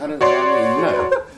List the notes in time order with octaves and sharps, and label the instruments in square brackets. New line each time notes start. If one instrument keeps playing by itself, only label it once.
[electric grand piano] F#4 C#5 D5 C6